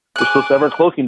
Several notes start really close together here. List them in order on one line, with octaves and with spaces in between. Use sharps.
F#6 G#5 D6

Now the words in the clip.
We're supposed to have our cloaking